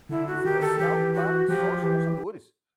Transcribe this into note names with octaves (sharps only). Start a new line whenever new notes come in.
D3 E4
F#4
D#3 G4
A4
E3 G4
F#4
F3 G4
E3 G4